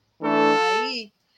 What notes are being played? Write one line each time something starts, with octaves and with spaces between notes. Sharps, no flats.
E3 A3 D4 A4